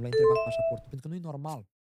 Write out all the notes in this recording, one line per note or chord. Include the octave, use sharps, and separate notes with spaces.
A4
C6
E5